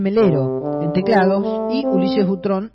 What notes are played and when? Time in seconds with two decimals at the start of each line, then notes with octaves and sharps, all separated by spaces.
0.19 C3
0.61 D3
1.01 G3
1.42 A3
1.83 C4